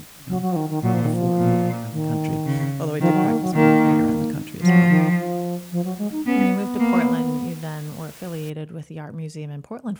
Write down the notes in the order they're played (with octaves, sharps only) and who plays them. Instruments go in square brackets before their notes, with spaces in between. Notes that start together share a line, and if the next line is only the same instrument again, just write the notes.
[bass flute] F#3
F#3
F3
D#3
D#3
[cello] A#2 [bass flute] F#3
[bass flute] F3
D#3
F3
[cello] A#2
[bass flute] D#3
[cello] C#3
[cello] D#3 [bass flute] F3
[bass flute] F#3
A#3
F#3
[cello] D#3 [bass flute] A#3
[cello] F3 [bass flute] F#3
[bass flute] D#3
F3
F3
F#3
G#3
D#4
[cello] B3 [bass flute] C#4
[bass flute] B3
[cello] A#3